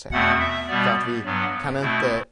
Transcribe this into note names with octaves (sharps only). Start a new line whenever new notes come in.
E2 B2 A3 C4 F#5
E5
B2 G3 B3 D5
G2 F#3 B3
B2 A3 C4 E4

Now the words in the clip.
sätt. För att vi kan inte